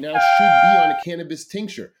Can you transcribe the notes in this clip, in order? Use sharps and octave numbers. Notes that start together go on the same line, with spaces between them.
F5 G5